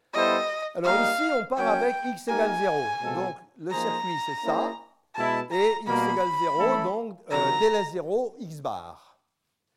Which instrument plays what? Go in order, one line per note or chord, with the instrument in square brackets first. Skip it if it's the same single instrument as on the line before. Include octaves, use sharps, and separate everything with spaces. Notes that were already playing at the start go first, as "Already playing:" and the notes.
[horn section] G3 B3 E4 A4 C5 [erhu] D#5
[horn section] G3 A#3 D#4 [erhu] F5
[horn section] F#3 A#3 C#4 [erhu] G5
[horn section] A#3 D#4 G4 A#4 [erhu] G#5
[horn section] B2 G#3 C4 F4 A4
[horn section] F3 A#3 D#4 G#4 C5 [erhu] A#5
[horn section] A#3 C#4 E4 G#4 C5
[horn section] B2 G#3 B3 E4 [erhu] A5
[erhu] A#5
[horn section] B2 G3 A#3 [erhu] B5
[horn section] E3 A3 C#4 E4 A4
[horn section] C3 D#3 F#3 [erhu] A#5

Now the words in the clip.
Alors ici, on part avec x égale 0. Donc, le circuit, c'est ça et x égale 0, donc euh, délai 0, x bar.